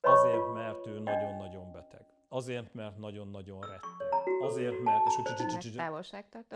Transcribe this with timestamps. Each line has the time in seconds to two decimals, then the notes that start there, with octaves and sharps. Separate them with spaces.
0.04 B4 C#5 D#5 A5 B5 C#6
0.33 F4
1.07 C#4 D4 D#5 G5
3.63 E6
3.83 C#6
4.00 C#5
4.12 A#5
4.27 F#4
4.43 A4
4.72 F#4
4.86 A5
5.07 A#5
5.26 C5
5.40 D#4